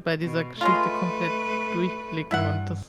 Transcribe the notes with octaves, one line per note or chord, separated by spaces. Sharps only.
B2
G#3 A3 C#4 F4 B4
G2 E4 E5 F#5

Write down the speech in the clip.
bei dieser Geschichte komplett durchblicken und das